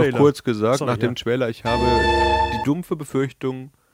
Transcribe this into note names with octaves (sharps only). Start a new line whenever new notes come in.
C#2 F#2 A5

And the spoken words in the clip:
Trailer. kurz gesagt, Sorry, nach dem ja. Trailer, ich habe die dumpfe Befürchtung,